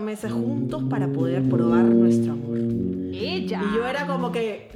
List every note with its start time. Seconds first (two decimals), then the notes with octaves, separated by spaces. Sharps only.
0.24 A#2
0.55 C3
0.86 C#3
1.18 C3
1.48 A#2
2.41 A#2
2.72 F#2
3.04 F#2
3.96 F3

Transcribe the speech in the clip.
meses juntos para poder probar nuestro amor. Ella. Y yo era como que,